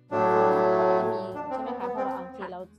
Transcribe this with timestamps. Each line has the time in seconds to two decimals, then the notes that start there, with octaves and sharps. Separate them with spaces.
0.11 A2 F#3 A3 D4
1.35 D4
1.50 C4
1.66 B3
1.81 B3
1.96 C4